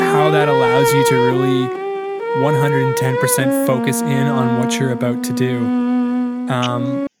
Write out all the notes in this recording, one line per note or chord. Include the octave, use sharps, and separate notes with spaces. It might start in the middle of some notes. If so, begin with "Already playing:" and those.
Already playing: G4
A#4
F#4
G4
A#4
B4
C#4
A#3
B3
C#4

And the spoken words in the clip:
how that allows you to really 110% focus in on what you're about to do. Um,